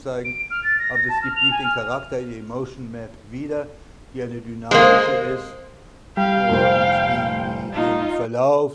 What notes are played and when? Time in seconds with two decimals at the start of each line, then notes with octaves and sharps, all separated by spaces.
0.25 D7
0.50 F6
0.64 A6
0.79 A#6
0.93 A#6
1.09 A5
1.22 F6
1.36 F7
1.51 G#5
1.64 F6
4.71 G#3 A#3 C5
6.17 G3 F5 G5
6.49 F1 C5
7.73 D#4 F4